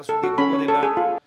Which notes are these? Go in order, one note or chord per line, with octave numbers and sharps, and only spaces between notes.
A4
F#4
C#4 B5
C#5
A4
G#4
F4